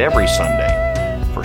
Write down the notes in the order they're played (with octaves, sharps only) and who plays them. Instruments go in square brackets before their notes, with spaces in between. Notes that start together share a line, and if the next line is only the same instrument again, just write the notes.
[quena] E5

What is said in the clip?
every Sunday. For